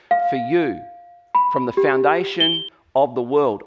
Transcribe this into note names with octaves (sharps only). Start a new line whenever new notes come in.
F5
B5
G4
G7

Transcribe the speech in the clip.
for you from the foundation of the world.